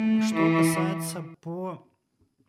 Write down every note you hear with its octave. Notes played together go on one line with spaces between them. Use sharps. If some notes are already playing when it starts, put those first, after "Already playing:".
Already playing: A3
E3